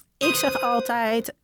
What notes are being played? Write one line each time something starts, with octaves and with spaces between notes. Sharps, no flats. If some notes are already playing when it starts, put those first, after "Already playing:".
B4 C5 D#6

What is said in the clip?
ik zeg altijd.